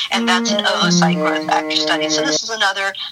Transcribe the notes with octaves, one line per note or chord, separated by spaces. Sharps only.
A#3
G#3
F3
D#3
D#3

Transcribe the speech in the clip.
And that's an oocyte growth factor study. So this is another